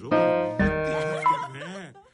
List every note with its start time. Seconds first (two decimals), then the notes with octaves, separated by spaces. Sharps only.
0.11 F3 D#4
0.59 G#1 E2 D#3 G3 A6
1.22 B5 E6 C7